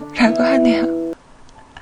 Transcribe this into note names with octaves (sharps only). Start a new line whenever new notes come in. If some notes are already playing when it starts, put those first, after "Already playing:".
Already playing: D3 D4
E3 B3 E4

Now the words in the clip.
하네요.